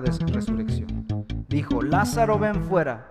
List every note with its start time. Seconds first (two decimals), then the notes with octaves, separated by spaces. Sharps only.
0.06 E1 E3
0.20 E3
0.27 E2 B2
0.33 G#3
0.47 E1 A3
0.68 E2 B2
0.89 A1
1.09 G#2
1.30 A1
1.51 G#2
1.70 F#1 C#4
1.81 D4
1.92 D3 C#4
1.95 F#2
2.02 B3
2.12 F#1 D3
2.33 F#2 D3
2.54 G#1 E3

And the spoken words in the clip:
de resurrección. Dijo, Lázaro ven fuera,